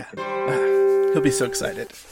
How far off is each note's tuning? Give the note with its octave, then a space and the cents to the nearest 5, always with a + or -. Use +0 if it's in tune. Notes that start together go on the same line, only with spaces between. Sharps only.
G3 +0 C5 +0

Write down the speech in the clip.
Lincoln. Ah, He'll be so excited.